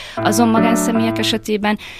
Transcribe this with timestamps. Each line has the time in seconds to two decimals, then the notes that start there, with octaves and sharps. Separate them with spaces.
0.17 A2
0.56 F#3 A3 D4
0.95 A2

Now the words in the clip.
Azon magánszemélyek esetében,